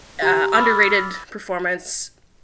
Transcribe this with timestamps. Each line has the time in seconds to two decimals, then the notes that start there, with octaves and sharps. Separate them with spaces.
0.22 G4 A#5
0.55 B5 D6 E6 F6 A6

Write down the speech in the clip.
Uh, underrated performance,